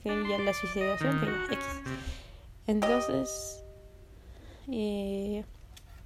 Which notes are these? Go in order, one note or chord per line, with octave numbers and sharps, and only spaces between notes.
D4
C6
D5
D#5
D#3
F#4
C#4
C3
G4 D#5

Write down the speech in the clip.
que ya la suicidación, que ya, X. Entonces, eh,